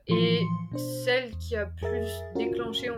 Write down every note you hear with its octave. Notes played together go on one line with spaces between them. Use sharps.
A2 E3 F3 F4 C6 C#7
B2 D4 C5
E2
F2 G#4 A#4 E5 A6
C#4 F4 F#4 A#4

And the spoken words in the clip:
et celle qui a plus déclenché, on